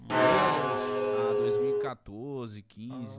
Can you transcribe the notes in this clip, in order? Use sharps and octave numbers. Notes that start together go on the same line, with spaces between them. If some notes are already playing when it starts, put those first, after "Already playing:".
G#2 B2